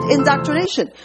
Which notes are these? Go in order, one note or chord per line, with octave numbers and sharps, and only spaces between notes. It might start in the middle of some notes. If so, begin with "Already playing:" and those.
Already playing: E2 C3 F3 A3 C6
E6